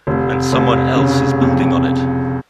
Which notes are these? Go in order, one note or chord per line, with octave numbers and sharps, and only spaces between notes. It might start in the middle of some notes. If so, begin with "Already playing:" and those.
F1
F1
C#3
F2